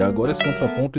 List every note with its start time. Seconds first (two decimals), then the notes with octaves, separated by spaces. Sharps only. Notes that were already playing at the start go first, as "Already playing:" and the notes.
0.01 A#3
0.25 G2 D3 F#3
0.41 A#4 E5
0.62 A3 B3